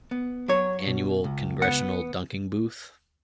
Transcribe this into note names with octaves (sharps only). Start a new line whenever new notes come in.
B3
F#3 C#5
B2
C#2
B3 F#5